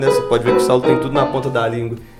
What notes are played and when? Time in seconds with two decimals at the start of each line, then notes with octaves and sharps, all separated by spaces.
0.06 G#4 B4
0.46 A3 C4 F#4 B4
0.83 E3 D#4 G#4 A#4
1.15 B3 D4